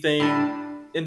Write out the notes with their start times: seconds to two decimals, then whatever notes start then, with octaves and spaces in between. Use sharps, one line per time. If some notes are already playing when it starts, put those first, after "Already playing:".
0.20 A2 G3 D4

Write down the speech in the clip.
thing. And